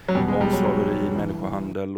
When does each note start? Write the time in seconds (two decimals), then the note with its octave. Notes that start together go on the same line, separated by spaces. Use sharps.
0.08 F#3
0.15 E2 B2 G3
0.28 G#3
0.41 G3
0.53 F#3
0.65 F#3
1.15 G2 E3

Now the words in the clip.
barnslaveri, människohandel